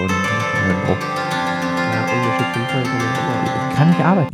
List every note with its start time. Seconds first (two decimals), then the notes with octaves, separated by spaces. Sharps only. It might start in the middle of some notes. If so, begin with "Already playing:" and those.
Already playing: C5
0.08 G2 A4
0.24 D3 F3 D5
0.39 G2 A4
0.55 D3 F3
0.70 G2
0.85 D3 F3
1.01 G2 G4
1.16 D3 F3 F4
1.31 F2 D4
1.46 F3 F4
1.62 F2 G4
1.76 F3 F4
1.92 F2 G4
2.07 F3 C5
2.22 F2 D5
2.38 F3 F5
2.53 F2 G5
2.69 C3 F3 F5
2.85 F2 A4
2.99 C3 F3 G4
3.15 F2 D4
3.30 C3 F3
3.45 F2 D4
3.61 C3 F3
3.76 F2 C4
3.92 F3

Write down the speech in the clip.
und nicht einen neuen brauche. Ja, ungeschickt hinfallen kann man ja immer. Also, Ich kann nicht arbeiten.